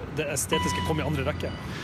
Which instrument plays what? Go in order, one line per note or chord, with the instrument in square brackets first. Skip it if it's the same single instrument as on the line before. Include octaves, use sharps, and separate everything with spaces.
[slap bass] F2 F#3 [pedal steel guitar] B5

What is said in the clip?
det estetiske komme i andre rekke?